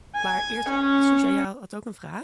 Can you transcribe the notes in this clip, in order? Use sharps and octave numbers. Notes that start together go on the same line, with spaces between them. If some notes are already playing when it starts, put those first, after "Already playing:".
G#5
C#4